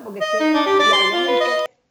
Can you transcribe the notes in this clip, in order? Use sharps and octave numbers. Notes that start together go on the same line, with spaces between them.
D#5
D#4
D4
G4
D5
C6
F4
B4
D#5